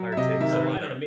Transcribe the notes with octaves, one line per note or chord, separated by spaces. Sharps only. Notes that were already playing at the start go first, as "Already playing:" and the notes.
Already playing: F#3
E5
C3 D#5
D#3 E5
B4